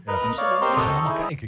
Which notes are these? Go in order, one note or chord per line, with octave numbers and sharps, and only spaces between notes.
A#4 B4 D#5
C#5 D5 F5
C4 G4 A#4 C5 D#5 C6
A4 D#5 C#6
D#4 E4 G#4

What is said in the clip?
Ja. Absoluut. Ja. We gaan allemaal kijken.